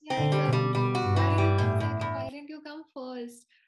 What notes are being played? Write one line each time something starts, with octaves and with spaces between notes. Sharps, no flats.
C4
D3
G3
B2
G3
B2 G3
F#4
G2
E3
G2
G3
E2 A2
E2
E2